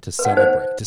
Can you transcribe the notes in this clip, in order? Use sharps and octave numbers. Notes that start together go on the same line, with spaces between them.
B4
F#5
D#4
C5